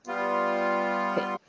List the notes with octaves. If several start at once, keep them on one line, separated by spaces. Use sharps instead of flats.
G3 B3 F4